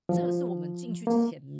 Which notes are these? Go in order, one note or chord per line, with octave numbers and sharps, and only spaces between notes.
F3
A#3